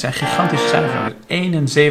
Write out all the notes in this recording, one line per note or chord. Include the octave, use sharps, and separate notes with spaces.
F3 A#3 D4 G5
F3 A#3 D4 A#4
C3 F3 C4